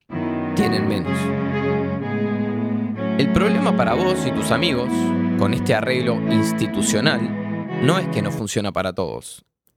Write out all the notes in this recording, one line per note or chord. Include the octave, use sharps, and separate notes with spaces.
F#2 D#3 F#3 B3 E4
F#4
F#2 C#3 G#3 C#4 G#4
G#4
A2 G#3 B3 G#4
A2 F#3 A3 C#4
G#4
E2 D#3 A3 C#4 F#4
E4
G#2 F#3 B3 E4
A2 E3 A3 C#4
E4
A2 E3 G#3 B3
C#3 E3 G#3 F#4